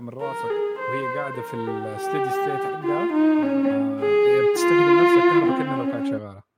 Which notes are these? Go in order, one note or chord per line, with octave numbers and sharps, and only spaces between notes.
A#4
G#4
C5
A#4
G4
G4
F4
D#4
C#4
G#4
F4
C4
C#4